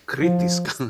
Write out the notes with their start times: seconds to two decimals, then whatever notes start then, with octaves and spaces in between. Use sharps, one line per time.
0.21 F3